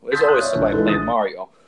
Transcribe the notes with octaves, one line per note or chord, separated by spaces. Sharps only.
C6 D#6 E6 G6 A6 B6
C6 D#6 F6 F#6
C#5 E5
A#1
E3 G#3 D#4 F4 A4 B4
A#1 D#6 A6